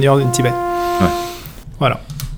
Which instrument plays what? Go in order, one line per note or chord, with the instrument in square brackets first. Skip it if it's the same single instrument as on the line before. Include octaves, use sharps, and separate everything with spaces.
[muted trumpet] F4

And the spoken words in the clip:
Years in Tibet. Ouais. Voilà.